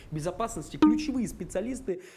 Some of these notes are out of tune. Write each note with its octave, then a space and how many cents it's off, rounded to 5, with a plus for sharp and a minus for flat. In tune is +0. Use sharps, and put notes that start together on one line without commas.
D#4 -30